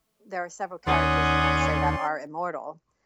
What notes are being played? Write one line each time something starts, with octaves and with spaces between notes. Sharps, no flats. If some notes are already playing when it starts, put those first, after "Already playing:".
D#2 C#4 D5 F#5 C6 D#6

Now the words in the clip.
there are several characters in that show that are immortal